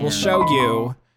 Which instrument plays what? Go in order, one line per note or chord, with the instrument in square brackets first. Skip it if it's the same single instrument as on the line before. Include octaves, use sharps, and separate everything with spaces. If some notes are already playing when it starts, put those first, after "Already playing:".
Already playing: [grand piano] D3 G#3
C4 D#5
C6
B5
C3
C6